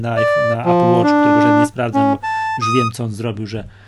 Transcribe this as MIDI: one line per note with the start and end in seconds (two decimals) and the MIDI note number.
0.16 0.53 74
0.65 1.02 53
1.03 1.64 62
1.94 2.13 61
2.23 2.57 81
2.62 2.88 87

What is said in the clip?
na, na Apple Watch, którego żadnie nie sprawdzam, bo już wiem, co on zrobił, że